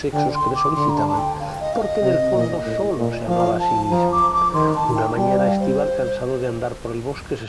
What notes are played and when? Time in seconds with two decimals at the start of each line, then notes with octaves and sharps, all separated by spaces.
0.13 D3 G5
0.35 C6
0.55 D6
0.76 D3 C6
0.89 A#5
0.97 A5
1.09 A5
1.18 G5
1.39 F5
1.60 D#5
1.73 F5
1.81 D#5
2.02 C3
2.34 A#2
2.65 A2
2.97 A#2
3.28 F3 F5
3.59 A5
3.91 F3 A#5
4.12 D6
4.33 D6
4.54 D#3 C6
4.75 A5
4.96 G5
5.17 G3 G5
5.38 F5
5.59 C5